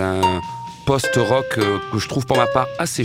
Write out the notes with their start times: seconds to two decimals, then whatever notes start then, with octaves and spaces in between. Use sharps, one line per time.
0.23 A#5
1.04 C5
1.61 G4
2.34 C#5